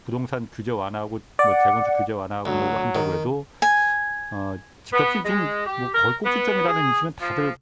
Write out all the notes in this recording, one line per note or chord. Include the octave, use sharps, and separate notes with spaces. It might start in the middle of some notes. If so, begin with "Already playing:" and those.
D5 F#5
D2 F#3
D#3
G#5
B3
G#3
G4
A#4
B3
G#4
F3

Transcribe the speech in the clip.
부동산 규제 완화하고 뭐 재건축 규제 완화하고 뭐 한다고 해도 어 집값이 지금 뭐 거의 꼭지점이라는 인식은 다들